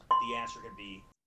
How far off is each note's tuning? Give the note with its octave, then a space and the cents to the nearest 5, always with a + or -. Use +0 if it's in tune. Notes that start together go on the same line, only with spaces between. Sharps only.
C6 -5